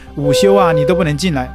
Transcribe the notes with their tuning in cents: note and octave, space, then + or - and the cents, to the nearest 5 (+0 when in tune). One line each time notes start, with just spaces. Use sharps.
B4 +45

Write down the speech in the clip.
午休啊，你都不能进来。